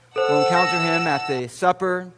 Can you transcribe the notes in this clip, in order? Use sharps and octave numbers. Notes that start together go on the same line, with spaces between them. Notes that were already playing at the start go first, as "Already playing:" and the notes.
A4 C5 F#5 A5 E6
A#6